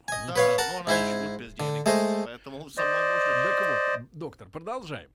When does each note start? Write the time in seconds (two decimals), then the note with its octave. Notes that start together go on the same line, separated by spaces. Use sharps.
0.08 D#5 G#5
0.36 B4 C#5 F5
0.58 A#4 F#5 A5
0.87 G#2 E4 C5 G#5
1.60 D3
1.86 G#3 A3 C5 D#5
2.77 C5 D5 D#5